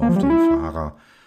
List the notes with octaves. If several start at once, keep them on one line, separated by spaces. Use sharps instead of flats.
A#3
F3
G3
C#4
E4